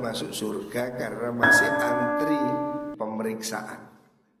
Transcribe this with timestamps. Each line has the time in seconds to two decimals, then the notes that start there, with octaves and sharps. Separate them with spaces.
1.43 D4 G#6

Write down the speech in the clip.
masuk surga karena masih antri pemeriksaan.